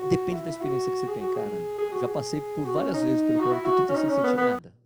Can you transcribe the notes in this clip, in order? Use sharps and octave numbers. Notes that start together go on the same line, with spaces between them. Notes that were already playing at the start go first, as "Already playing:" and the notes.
Already playing: F#4
E4
E4
F#4
G#4
F#4
G#4
G#4
F#4
G#4
F#4
C#4
D#4
F#4
E4
F#4
C#4
D#4
C#4
B3
B3